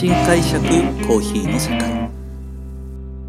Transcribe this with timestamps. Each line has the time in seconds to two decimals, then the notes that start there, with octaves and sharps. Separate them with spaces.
0.08 B2 D#4 F5
0.36 G#2 C3 D#3
0.64 G#3 C4 C#4 F4 A4
0.99 G#3
1.45 D#3 C5
1.67 A2 A#3 D5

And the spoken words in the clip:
新解釈コーヒーの世界。